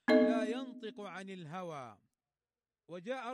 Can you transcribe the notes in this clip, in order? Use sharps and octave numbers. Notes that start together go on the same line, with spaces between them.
B3 C4 D#4 A4 D#5